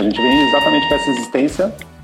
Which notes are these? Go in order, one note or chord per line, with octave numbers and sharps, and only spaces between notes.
A#5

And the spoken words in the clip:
A gente vem exatamente com essa existência